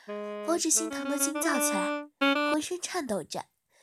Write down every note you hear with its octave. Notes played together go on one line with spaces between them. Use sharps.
G#3
A3
C#4
C#4
C#4
D4
E4
D4
C#4
D4